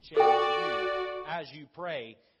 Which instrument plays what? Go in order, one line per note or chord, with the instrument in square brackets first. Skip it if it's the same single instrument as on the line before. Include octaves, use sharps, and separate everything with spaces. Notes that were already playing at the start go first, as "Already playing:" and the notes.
[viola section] F#4 D5 [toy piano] A4 G5